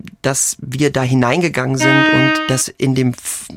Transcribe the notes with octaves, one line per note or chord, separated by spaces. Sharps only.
D#4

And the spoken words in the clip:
dass wir da hineingegangen sind und dass in dem